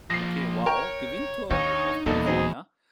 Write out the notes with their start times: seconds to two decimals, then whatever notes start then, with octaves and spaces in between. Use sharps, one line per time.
0.10 A#2 F3 A#6 C7
0.66 A#4 C#5 G5 A#5
1.51 D#2 D4 D#4 C#5
2.06 D#1 E2 A#2 D#4 A4
2.26 F#3 C4 D#4 G#4